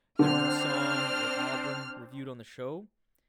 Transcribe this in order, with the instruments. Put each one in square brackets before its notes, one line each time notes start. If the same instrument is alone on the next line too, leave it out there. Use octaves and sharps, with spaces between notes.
[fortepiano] D3 [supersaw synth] C4 D4 C5 [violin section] F6